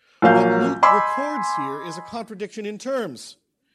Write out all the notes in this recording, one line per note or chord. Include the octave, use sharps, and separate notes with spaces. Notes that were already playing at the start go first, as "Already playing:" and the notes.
A#1 F#3 A#3 F5 G6
D#5 G#5 B5 C6 D6 E6